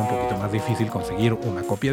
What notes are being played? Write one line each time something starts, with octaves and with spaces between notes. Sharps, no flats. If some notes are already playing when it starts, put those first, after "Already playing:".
Already playing: B2
B2 D#3
F#3 A#3
C#4 F4